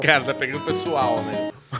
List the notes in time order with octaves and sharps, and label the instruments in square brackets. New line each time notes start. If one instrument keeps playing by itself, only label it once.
[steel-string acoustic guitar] C#4
D#4
E4
F#4
E4
D#4
C#4
D#4